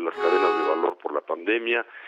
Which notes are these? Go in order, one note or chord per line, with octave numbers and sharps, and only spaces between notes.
F#4 G#4